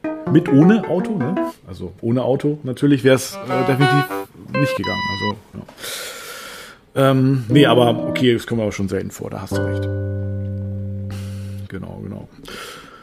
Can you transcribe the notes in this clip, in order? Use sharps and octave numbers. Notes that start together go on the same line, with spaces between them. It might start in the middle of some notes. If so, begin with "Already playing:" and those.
D#4
F3
G#4
F#4
A4
A#3
B3
E4
G3
F#3
F#4
G2
C5
B5
E3 B3 D#4 B4
D5
G2 G3 C5 F#6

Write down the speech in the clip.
mit ohne Auto, ne? Also ohne Auto natürlich wäre es äh, definitiv nicht gegangen. Also, ja. Ähm, nee, aber okay, das kommt aber schon selten vor, da hast du recht. Genau, genau.